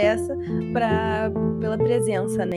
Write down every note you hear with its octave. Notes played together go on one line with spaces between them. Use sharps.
F2 F4
E3 A3
F2 G4
E3 A3
B2 A4
A3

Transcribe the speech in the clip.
essa, pra, pela presença, né?